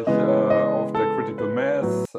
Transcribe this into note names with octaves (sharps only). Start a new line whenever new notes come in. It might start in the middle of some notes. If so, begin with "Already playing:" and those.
C#3 E3 G#3 B3 D#5
D#5
A4
B4
A2 F#3 B3 E4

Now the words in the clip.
ich äh, auf der Critical Mass.